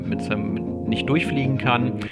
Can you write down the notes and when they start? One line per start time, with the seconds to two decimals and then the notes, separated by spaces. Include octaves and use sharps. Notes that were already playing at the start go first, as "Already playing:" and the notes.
Already playing: F2
0.10 C#3 F3 A#3
0.30 F2
0.48 C#3 F3 A#3
0.67 F2
0.86 C#3 F3 A#3
1.05 F2
1.25 C#3 F3 A#3
1.43 G#2
1.62 G3 A#3 E4
1.81 G#2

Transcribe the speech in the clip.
mit, mit nicht durchfliegen kann